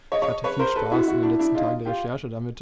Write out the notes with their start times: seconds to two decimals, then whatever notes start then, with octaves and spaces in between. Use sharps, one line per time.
0.12 C#5 D#5
0.22 C#5 D#5
0.44 B4 C#5
0.59 A#4 C5
0.76 A4 B4
0.91 E4 F#4
1.07 E4 F#4
1.22 D4 E4
1.39 D4 E4
1.55 D#4 F4
1.86 F4 G4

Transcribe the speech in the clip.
Ich hatte viel Spaß in den letzten Tagen der Recherche damit.